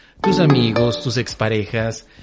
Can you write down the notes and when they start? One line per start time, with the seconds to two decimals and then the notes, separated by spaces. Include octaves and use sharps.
0.24 D3 F3 B3 D4 F#4 A4
0.50 G#4
0.76 D5